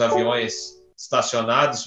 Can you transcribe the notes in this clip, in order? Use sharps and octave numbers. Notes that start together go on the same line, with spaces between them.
F#4 A4 D5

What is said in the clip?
aviões estacionados,